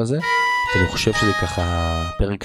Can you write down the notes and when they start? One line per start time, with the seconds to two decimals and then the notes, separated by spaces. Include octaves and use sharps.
0.22 A#4 B5
0.68 B4 A#5
1.13 D#5 G#5
1.59 D#5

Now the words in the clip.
הזה, ואני חושב שזה ככה פרק